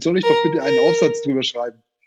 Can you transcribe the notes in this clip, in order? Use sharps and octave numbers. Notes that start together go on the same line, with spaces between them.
A#4
A#4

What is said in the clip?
soll ich doch bitte einen Aufsatz drüber schreiben